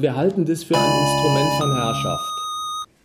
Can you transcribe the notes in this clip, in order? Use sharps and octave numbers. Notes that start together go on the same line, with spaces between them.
C#2 D5 G#5 B5
D#6